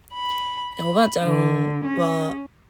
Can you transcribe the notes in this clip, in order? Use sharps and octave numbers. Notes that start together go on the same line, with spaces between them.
B5
B5
D3
C#4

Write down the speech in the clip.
おばあちゃんは